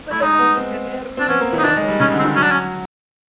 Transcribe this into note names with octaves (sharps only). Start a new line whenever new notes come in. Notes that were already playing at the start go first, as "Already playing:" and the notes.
A3 E4
G#3 D#4
B3
C4
C4 D4
B3 C#4
A#3
E3
D#4
D#3 D4
G#3
G3
C#3 C#4
D3
C4
D#3
F#3 C#4
D4
C#4